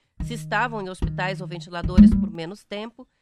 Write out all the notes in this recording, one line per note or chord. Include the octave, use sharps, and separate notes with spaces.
D#3
D#3
D#3
G#3
G3